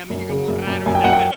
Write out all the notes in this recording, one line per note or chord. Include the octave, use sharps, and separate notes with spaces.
F#2
C#3
F#2
F#2
F#2 G#5
G5
F#2 F#5
G5